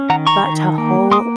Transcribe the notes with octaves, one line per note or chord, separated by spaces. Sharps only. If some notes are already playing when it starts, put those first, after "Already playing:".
Already playing: C#4
D#3 F#5 A#5
A#5 C#6
D#3
A#3
A#3 C6 D#6